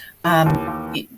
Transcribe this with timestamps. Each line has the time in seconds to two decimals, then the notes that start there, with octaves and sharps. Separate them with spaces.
0.24 E3 D6
0.46 D#2
0.67 D#2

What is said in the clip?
Um,